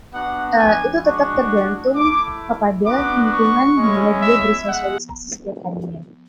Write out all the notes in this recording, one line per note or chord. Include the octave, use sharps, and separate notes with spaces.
B3 D4 F#4 F#5
G#5
G#3 D4 F#4 C#6
A3 E4 D6
B3 D4 F#4 D6
C#6
G#3 C#4 E4
E5
G#3 F#5